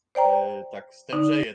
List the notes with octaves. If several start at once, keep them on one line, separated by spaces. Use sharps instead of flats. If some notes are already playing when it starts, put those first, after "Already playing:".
C5 D5 G5 A#5
D3 D#4